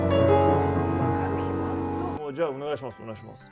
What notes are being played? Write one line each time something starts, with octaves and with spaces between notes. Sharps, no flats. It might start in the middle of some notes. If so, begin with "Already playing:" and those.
Already playing: F#1 F#2 E3 B4 D5 E5
C#5
F#1
G#4
D3
E2
F#1